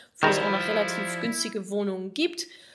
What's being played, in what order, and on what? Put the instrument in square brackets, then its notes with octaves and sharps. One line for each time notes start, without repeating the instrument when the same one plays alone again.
[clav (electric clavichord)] D#3 A#5 [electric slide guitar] F3 [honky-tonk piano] G3 B5 E7 [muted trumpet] E4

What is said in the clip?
wo es auch noch relativ günstige Wohnungen gibt.